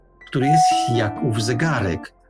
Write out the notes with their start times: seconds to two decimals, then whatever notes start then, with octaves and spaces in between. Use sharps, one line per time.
0.21 B6
0.41 F#5
0.71 E4
0.94 D4
1.16 A#3
1.40 D#6
1.79 D4